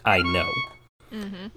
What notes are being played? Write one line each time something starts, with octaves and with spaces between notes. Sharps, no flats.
C7
F6
C#6